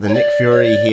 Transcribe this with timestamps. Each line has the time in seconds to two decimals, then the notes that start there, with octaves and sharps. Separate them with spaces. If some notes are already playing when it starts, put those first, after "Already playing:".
0.09 C#5
0.14 D5
0.52 C#5
0.63 D5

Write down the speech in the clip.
the Nick Fury he